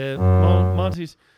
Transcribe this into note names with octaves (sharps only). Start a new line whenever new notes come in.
F#2